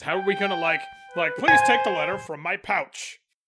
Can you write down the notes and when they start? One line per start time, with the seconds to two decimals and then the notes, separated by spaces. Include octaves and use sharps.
0.12 G5
1.11 B4
1.48 C5 G#5